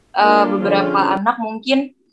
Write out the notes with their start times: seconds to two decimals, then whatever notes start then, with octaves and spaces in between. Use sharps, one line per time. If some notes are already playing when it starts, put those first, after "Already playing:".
0.20 A#3 D4 F4 A4
0.63 D3 F3 G#3 C#4 F4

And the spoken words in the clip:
uh, beberapa anak mungkin